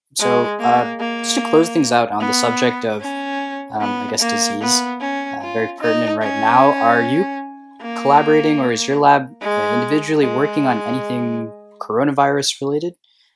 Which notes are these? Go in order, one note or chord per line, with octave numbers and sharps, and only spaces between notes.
G#3
A#3
A#3
B3
C#4
B3
A#3
B3
C#4
F4
D#4
C#4
A#3
G#3
G#3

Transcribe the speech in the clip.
So uh, just to close things out on the subject of um, I guess disease, uh, very pertinent right now. Are you collaborating or is your lab uh, individually working on anything coronavirus related?